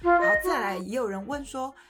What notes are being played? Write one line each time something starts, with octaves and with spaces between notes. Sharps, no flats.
F4
D#5
F#4